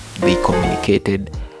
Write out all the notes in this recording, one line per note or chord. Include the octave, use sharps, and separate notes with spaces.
D4 F4 A#4 C5
F#4 G#4 A4 C5
D#4 F4 F#5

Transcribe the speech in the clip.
they communicated.